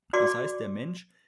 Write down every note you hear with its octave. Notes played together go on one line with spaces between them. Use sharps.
F#4 D5 C6 D6